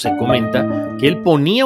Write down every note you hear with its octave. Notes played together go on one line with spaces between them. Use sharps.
D4 F#5
A2
D#5
A3
A2
D4
A2
A3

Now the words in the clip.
se comenta que él ponía